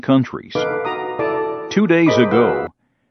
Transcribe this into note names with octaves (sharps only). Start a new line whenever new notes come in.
D#4 A4 B4 F5 D6
F#4 A#5 D#6
E4 A4 D5 A5 D6
G#4 A#4 C5 D#5 B5 D6
F#4 B4 F5 E6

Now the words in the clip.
countries. Two days ago,